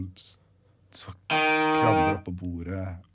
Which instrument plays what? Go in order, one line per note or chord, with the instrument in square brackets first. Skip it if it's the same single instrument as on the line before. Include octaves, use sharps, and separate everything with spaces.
[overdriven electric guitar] D#3